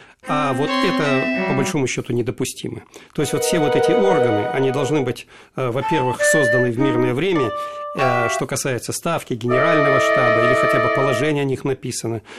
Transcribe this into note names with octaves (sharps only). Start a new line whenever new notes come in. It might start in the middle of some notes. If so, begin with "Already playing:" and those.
C4
C#5 C6
E5
F#3 G3
A#4 B4 D#5 F#5
A5
D5
D#4
D5
F#4 G4 E5 F5
E4 A4 D5 D#5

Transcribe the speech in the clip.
А вот это, по большому счету, недопустимо. То есть вот все вот эти органы, они должны быть, э, во-первых, созданы в мирное время что касается ставки генерального штаба или хотя бы положение о них написано,